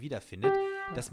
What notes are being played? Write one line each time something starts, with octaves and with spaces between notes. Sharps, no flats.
G4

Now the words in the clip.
wiederfindet, dass